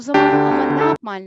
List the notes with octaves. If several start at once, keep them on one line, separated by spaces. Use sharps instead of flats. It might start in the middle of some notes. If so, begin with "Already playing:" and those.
D2 D4 G4
D3
D2
D3
A4